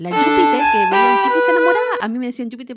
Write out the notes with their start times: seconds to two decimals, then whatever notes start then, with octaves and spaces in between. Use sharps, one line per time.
0.11 D4 A4
0.58 G#5 A5
0.91 G4 B5
1.30 B4